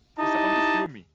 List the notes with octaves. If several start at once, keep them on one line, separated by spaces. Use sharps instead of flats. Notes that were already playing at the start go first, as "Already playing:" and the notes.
D#4 E4 G4 D#5 A5